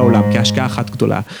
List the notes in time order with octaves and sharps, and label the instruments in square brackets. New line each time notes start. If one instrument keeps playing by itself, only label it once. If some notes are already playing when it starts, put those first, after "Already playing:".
Already playing: [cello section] G#2